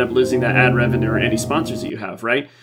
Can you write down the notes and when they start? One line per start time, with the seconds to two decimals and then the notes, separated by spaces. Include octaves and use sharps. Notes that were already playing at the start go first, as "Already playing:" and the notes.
Already playing: F2
0.11 D#3
0.21 C5
0.32 C3
0.53 F1 C5
0.73 F2
0.94 D#3
1.15 A#2 D#5
1.37 A#1
1.57 F3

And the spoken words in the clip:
up losing that ad revenue or any sponsors that you have, right?